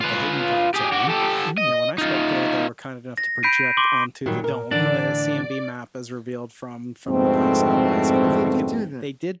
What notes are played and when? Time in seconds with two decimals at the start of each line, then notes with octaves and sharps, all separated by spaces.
0.01 F4 B4
0.74 G4 G#4
0.92 F#4 G4
1.09 G4 A4
1.58 D#5
1.98 D#4 F4
3.17 A#6
3.43 B5 G6 B6 C7 D7 D#7
3.77 C6 D6 F#7 G7
4.26 A#2 D#3 F#3 G3
4.44 A#4
4.71 A2 D3 E3 D4 D5
7.08 F2 G#2 B2 D3 A3 C4